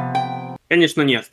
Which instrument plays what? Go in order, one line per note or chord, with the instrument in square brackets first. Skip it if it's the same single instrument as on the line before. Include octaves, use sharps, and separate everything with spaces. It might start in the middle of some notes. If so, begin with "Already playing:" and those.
Already playing: [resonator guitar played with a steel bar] C3 F3 B3
G5